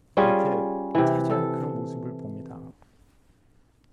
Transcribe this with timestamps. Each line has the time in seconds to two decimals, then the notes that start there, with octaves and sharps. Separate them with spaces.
0.17 G3 C#4 F4 G#4
0.95 C3 E3
1.30 A4